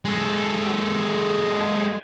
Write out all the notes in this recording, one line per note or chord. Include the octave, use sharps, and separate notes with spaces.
G#3 A4